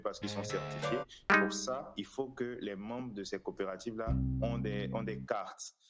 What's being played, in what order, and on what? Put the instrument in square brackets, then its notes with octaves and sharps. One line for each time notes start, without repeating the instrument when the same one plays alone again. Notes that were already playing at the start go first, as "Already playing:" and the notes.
[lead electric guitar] G#2 [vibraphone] G#4 C5 D#5
[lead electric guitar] D2 [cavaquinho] E5
[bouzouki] D3 F#3 C5 [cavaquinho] B4 F5 D6
[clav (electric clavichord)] G3 G#3 D#4
[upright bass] C2 G3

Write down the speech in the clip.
parce qu'ils sont certifiés, pour ça, il faut que les membres de ces coopératives-là ont des, on des cartes.